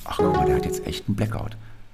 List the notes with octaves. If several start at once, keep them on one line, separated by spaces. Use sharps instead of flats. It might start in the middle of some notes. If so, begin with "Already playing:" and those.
F#2 D#3 F#3 G#4
F#4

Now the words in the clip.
Ach guck mal, der hat jetzt echt einen Blackout.